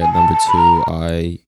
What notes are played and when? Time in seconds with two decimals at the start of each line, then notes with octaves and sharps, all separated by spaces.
0.02 G#5
0.12 A5
0.34 A5
0.47 B5
0.56 A#5